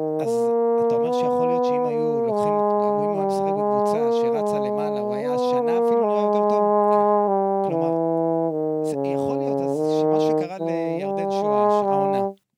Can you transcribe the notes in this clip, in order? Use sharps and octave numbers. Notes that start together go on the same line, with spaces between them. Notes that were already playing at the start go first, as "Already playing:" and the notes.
Already playing: D#3
A#3
B3
A#3
G#3
G3
G#3
A#3
G#3
B3
A#3
G#3
G3
E3
D#3
C#3
D#3
E3
G3
G#3
G3